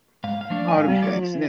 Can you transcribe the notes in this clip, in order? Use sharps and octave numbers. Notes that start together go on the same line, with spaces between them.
G#2 F5
F5
F3 A3 D4
D5
G#5
G#2 F5
F3 A3 D5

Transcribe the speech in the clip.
あるみたいですね。